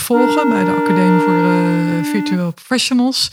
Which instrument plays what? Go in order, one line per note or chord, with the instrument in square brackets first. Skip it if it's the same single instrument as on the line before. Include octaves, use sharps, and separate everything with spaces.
[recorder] D4 [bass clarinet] A#4